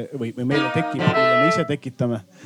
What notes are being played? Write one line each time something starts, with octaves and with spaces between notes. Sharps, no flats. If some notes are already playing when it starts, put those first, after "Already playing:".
A#3 D#4
B2 D3 F3
A3 A4 E5